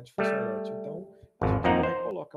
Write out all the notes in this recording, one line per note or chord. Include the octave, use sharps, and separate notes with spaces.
G3 A3
G#1 F2
F2 F3 A#3 D#4 F#5 A#5
C5